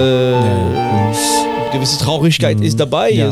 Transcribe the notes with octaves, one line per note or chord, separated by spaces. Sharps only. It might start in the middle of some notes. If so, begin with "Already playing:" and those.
Already playing: C4 G4
A5
A#3 D4 A4 G5
A5